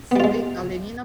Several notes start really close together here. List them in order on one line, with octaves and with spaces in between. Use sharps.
B3 G3 F4 G#3